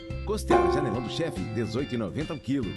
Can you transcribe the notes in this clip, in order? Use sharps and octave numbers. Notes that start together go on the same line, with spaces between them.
F4 F#4 G5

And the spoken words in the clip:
Costela Janelão do Chefe 18,90 o quilo.